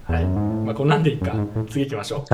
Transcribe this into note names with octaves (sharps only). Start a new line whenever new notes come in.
E2
F#2
G#2
A2
F#2
A2
G#2
A2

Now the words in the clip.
はい。まあ、こんなんでいいか。次行きましょう。